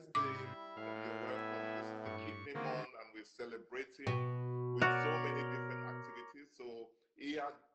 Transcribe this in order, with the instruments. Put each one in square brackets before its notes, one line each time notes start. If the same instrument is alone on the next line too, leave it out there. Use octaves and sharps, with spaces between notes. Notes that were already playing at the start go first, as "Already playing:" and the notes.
[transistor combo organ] G#2 C3 [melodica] G3 E4 E5 [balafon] D6
[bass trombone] A2 [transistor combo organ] F5
[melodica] B3 E4 [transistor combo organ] E5 G#5
[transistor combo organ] G2 C#6
[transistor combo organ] D3 D#3 G#3 [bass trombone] A#3 [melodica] F#4 C5
[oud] B2
[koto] F#4 [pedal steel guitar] A#4 C#5 D5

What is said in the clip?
is the, you're welcome. This is the Kidney Month and we're celebrating with so many different activities. So here,